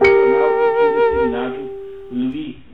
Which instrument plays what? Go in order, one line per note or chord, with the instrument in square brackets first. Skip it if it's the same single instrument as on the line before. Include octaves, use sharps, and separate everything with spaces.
[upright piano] G4 C#7 [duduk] A#4